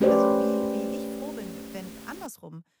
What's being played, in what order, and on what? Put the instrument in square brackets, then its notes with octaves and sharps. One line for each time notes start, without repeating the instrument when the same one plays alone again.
[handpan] A3 C#4 G4 B4 C5 D5